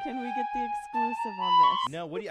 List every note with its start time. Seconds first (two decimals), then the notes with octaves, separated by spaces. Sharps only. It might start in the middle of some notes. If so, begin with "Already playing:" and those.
Already playing: G5
0.25 G#5
0.93 A5
1.17 A#5
1.40 B5
1.63 C#6
1.68 C6